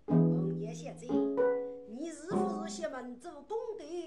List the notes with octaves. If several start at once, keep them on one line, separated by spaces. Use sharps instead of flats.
E3 B3 D4 G#4
A3 C#4 G#4
B4
F#3 G#3 C4 F#4 G4